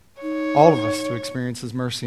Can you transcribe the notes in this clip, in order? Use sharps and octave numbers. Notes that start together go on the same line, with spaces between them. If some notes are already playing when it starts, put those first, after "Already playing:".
D#4 C#5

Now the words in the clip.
All of us to experience His mercy.